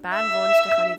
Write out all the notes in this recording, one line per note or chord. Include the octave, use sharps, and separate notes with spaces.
E5